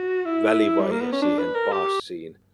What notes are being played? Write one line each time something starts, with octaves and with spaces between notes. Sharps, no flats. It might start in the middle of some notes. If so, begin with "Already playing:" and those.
Already playing: F#4
E4
G3
A#3
B3
C#4
D4
B4
A#4
G4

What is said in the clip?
välivaihe siihen paassiin,